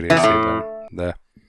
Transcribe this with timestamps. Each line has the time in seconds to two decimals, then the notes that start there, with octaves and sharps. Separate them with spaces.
0.10 E3
0.17 E2
0.24 A2